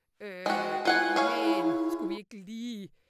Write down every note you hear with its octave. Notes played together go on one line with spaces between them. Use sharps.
G#3 F#4 G5
E4 F4 F#5 G#5
G#4 C#5 F5